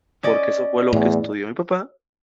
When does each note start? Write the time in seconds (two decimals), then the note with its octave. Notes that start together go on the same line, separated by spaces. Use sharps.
0.23 C#4 D5 D#5
0.93 E2 A2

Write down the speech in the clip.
porque eso fue lo que estudió mi papá